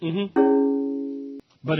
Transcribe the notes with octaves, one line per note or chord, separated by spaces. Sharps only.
C#4 E4 G#4 C#5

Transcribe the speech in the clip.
Mm-hmm. But